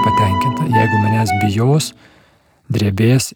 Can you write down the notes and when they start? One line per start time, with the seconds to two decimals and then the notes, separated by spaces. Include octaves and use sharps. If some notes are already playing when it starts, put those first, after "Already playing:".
Already playing: B1 A2 G3 B3 B5
0.72 A5
1.27 F#5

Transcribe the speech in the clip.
patenkinta. Jeigu manęs bijos, drebės